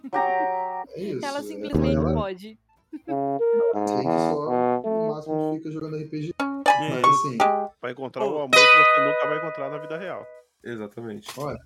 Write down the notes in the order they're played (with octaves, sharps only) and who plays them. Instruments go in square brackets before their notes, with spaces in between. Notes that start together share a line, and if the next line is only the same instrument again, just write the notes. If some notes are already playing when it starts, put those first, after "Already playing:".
[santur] F#3 G4 A#5
[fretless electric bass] D#2
[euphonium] C#3
A#4
G#2
E2
B2
A3
D#3
[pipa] C#4
D5 G#5 B5
C#6
G#3 G4
[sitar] B4 D#5